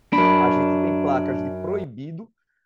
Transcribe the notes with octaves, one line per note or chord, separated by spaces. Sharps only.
F#2 D4 B5